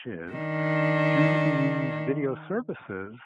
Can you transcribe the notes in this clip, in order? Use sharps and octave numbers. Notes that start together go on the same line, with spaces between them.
D#3 D4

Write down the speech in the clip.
is, do these video services,